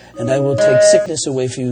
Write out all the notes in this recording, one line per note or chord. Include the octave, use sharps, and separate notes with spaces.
D#4 C#5
G#3 G#4 D#5